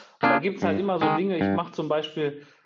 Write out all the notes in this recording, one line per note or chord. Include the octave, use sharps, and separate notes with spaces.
A#3 D4 F4 G#4
G2
D#3 G#3
G2